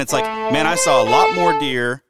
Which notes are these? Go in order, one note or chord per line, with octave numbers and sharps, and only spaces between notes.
A3
C5
A4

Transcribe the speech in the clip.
it's like, man, I saw a lot more deer.